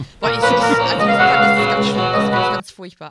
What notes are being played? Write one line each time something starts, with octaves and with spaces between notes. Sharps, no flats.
A#2 A#4
F3 A#3 C#4 B4
A#2 A#4
F3 A#3 C#4
C#2 D#5
F5
C#3 F#3 B3 F#5
F5
C#2
C#3 F#3 B3
C#2
B2 F#3
C#2 D#5
B2 F#3 B4